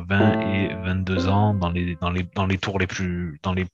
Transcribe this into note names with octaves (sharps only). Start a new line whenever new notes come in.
A2
C4